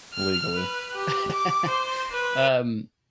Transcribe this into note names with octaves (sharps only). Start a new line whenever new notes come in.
F6
B4
G4
D6
C5
B4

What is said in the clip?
legally. um